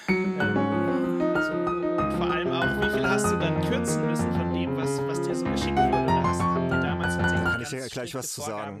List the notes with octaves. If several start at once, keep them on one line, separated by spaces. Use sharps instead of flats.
F#3 C#7
F#3
G#2 F#6
C#4
F3
C4
F3
D#4
D#4 F6
F3
F3 D#6
D#4
C#2 D#6
F3
F3 D#6
C3
C#2 F#6
G#3
F#6
C3
F6
G#3
F2 D#6
D#3
F2
A#3
D#3
A#3
F2
F2
C4
C#3
C#3
C#3
F3
C4
C#2
C#2
C3 F#5
C3 G#5
F2 A#5
F2 C6
F2 C#6
C3
F2 F6
F2
F2 F#6
F2 F#6
F2
F6